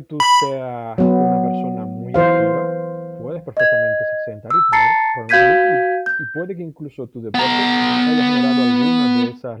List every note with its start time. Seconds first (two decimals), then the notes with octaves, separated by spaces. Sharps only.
0.20 B5
0.98 F#3 B3
2.14 E3 C5 F5
3.57 D#5 G#6
4.50 E6
4.72 A5 A#5 A6 C7 C#7
5.29 F#4 F5 G6 G#6 B6 D#7
6.06 G6
7.35 B3 A#5